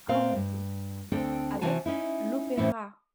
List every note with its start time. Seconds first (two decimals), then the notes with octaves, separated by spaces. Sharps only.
0.08 A#2 B3 C4 F5
0.35 G2
1.12 D2 C4 D4 A4 G5
1.61 C3 E3 C4 F#4 G#5 A5
1.86 C#4 D#4 E4
2.57 A2 E3 C4 C#4 E4